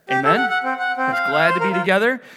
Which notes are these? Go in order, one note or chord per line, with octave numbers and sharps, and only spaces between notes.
G4
A4
F#5
F#5
C4
F#5
C4
F5
F5
C5
A#4
F4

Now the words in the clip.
Amen? You guys glad to be together?